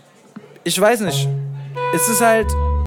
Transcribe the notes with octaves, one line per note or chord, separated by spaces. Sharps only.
C#3
B4
D2 B4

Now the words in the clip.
ich weiß nicht. Es ist halt